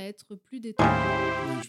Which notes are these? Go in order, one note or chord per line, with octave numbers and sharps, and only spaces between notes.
D#2 A2 C#3 G3 G#3 E4 G4 C5